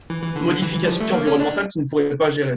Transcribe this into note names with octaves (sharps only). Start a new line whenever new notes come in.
E3
E3
D3
D3
E3
E3
G3
F3
A3
A#3
C#4
D4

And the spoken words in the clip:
modification environnementale qu'ils ne pourraient pas gérer.